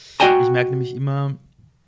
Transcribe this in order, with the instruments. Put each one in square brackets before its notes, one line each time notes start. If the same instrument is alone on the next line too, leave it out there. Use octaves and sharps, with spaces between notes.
[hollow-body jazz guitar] F#4 D#5 G5 G#5 A#5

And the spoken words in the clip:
Ich merke nämlich immer,